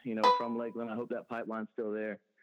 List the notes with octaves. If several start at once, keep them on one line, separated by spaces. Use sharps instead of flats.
B4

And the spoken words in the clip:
You know, from Lakeland. I hope that pipeline's still there.